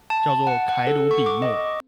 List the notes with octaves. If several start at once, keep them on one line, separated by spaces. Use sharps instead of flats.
A5
F#5
F#5
A4
C#6
D6
D#5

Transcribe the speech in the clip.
叫做凯鲁比诺，